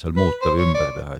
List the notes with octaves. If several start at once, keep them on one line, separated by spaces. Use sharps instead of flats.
B4
C5
C#5
D5